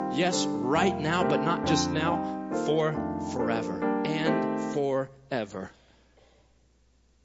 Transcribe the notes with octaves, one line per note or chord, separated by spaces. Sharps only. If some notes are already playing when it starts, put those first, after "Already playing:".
Already playing: D#3 G3 C4 F4
D3 G3 D4 A4 C5
F2 C3 G3 A#3 F4
D3 A3 C4 G4 A#4
F2 D3 F3 C4
G3 C4 D#4
D#3 A#3 F4 A4 C5
F2 D#3 A3 D4 F4
F3 A#3 D4 A4 C5
G3 A#3 D4
D#3 A3 C4 G4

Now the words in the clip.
Yes, right now, but not just now, for forever and forever.